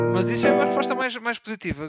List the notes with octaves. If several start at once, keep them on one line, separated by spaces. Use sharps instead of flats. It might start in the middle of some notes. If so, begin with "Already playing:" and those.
Already playing: A#2 D#3 D#4 A#4
G3 B3 E4